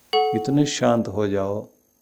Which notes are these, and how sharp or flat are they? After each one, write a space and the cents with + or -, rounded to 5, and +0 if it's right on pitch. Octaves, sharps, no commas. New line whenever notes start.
A4 -30 F#5 +0 C#6 +0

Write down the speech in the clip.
इतने शांत हो जाओ